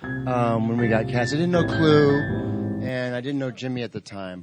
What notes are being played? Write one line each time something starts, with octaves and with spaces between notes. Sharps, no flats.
C2 A#2 G3 C4 G#6
C2 A#2 G3 C4 A6
A6
A1 G#2 E3 G3 C4 G#6
G6
G#6
A6
A1 G#2 E3 G3 C4